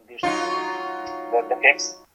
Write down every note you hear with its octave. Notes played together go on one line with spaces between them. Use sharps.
F#3 D#4 F4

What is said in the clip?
deste, da, da Pepsi,